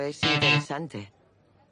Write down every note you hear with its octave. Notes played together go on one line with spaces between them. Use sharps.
D3
D3